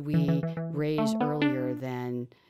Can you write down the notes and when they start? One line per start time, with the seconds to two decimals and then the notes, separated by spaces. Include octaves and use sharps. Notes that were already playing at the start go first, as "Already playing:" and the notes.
0.14 E3
0.28 E3
0.43 E3
0.57 E3
0.98 A3
1.21 B3
1.42 D4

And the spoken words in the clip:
we raise earlier than